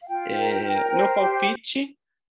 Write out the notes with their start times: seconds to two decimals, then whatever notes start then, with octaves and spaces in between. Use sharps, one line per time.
0.03 F5
0.08 F4 G5
0.36 A#4
0.64 A#4
0.92 C5
1.20 G4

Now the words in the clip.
É, o meu palpite